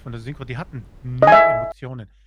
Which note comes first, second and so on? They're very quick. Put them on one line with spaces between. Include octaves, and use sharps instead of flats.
D#5 G#5 E5